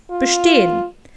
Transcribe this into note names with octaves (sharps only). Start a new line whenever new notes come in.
F4